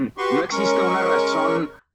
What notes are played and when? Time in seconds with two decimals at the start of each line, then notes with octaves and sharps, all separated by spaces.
0.18 F#4 G4 B4 C6 C#6
0.51 G#3 C#4 A#4 C#6